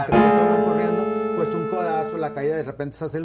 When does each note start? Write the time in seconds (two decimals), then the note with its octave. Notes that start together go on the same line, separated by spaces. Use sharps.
0.12 G#3 A3 F4 G#4 A4 D5 G#5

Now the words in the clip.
entre que todos van corriendo, pues un codazo, la caída, de repente se hace el